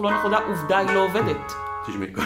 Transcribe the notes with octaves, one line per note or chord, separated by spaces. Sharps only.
D#4 B4 C6 C#6
A4
A4 C#5 E5 F#5
G#4 E5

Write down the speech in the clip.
לא נכונה, עובדה, היא לא עובדת. תשמעי,